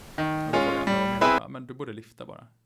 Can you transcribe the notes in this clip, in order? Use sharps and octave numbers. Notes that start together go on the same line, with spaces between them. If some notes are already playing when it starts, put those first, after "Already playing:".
D#3
G#3 C#4 F4
G3
C4 E4 G#4 B4